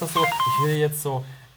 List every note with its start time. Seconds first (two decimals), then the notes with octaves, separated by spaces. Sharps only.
0.16 C6
0.24 F5
0.32 A#5
0.40 C6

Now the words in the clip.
das so, ich will jetzt so.